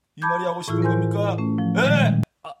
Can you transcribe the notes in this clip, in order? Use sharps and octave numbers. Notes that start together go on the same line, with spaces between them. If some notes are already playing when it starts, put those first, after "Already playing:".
A5 B5 D6 G6 G#6
A2 E3 E4 F4 G#4
A#4 C5 G#5 C6 G6
A3 C#4
F3
A#2 D#3 G3 G#3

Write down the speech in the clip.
이 말이 하고 싶은 겁니까? 예? 아,